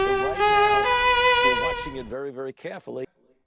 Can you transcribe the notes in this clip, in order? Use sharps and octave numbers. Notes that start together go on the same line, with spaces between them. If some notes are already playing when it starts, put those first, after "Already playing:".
Already playing: G4
G#4
B4